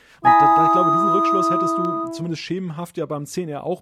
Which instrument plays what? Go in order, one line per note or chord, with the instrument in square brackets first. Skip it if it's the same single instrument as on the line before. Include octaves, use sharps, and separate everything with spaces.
[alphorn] E4 [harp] G#5 A#5 B5 [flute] D#6